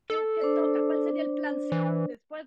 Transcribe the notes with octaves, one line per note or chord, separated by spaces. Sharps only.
A4
D4 C5 D5
E3